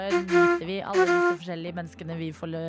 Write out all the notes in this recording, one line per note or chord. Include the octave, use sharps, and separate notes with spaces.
F4
F4
F#4
F4